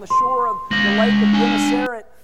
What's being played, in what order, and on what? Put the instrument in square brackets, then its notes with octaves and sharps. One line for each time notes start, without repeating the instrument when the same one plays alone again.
[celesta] C6
[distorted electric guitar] G#3 F5 [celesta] A#6 F#7
[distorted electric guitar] D4 G#5